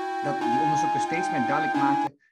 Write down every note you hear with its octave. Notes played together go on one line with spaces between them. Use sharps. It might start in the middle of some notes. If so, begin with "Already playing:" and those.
Already playing: E4 F#4 G5
D#4 F4 G#5
G5
D4 E4 G#5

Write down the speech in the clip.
dat die onderzoekers steeds meer duidelijk maakten.